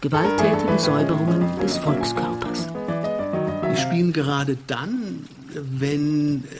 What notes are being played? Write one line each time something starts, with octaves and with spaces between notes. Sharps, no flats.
A4
G2 A#4
E3 A3 G#4
G2 A4
E3 A3 B4
A2 B4
F3 G#3 C#4
A2
F3 G#3 C#4
F2
D3 F#3 A#3 C#4
F2 D#5
D3 F#3 A#3 C#4 E5
A#2 G#5
F3 A#3 D4 G#5
A#2
F3 A#3 D4
E3
G#3 B3
E3 D5
G#3 B3 D#5
G2 D5
D#3 F#3 D#5
G2 D#5
D#3 F#3 E5
C3 F5